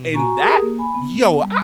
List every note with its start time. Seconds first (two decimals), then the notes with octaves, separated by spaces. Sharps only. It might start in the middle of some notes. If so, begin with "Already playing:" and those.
0.14 F#4 G#5 A#5 C#6
0.40 G4 G#4 A#4 D#6
0.62 A#3
0.79 G#5 B5
0.94 B3
1.41 G3